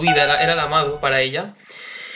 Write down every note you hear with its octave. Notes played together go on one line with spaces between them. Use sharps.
F#5